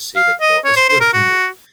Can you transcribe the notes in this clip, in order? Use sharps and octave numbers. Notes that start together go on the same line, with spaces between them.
F5
D#5
C#5
C5
C5
A#4
F#4